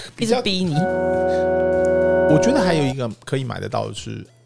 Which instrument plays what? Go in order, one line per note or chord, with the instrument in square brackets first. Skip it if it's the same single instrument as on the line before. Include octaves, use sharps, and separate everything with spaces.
[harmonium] E2 F#3 F#5